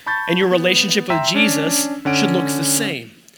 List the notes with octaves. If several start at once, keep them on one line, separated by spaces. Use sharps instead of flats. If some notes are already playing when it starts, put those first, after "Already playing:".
A5 B5 C#6 G6 A6
B3
E5 G5 A#5 C6 E6 B6
C#4 D4
D3 C#4 F#5 D7